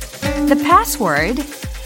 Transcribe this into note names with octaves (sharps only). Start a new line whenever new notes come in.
C#4 D4